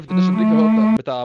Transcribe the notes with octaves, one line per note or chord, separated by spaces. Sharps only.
F#3
A3